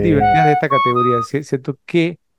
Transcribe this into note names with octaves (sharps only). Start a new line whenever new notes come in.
F#5
C#6
D#6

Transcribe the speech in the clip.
Sí. divertidas de esta categoría. Siento que